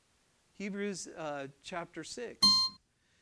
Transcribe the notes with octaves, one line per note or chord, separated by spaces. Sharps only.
C6